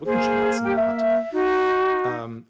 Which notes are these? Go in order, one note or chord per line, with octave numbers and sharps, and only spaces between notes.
A#3 G#4 C5
G4 G5
E5
D#4 F#4